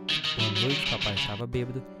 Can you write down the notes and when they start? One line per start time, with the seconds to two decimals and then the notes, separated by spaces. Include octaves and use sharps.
0.09 D#3
0.24 D#3
0.39 E3
0.56 F#3
0.70 D#3
0.87 C#3
1.02 C#3
1.17 C#3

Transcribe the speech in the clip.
Uma noite, papai estava bêbado